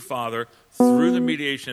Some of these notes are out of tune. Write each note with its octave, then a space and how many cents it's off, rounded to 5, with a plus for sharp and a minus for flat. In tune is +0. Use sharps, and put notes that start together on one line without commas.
B3 +0 F#4 +15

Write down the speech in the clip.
Father through the mediation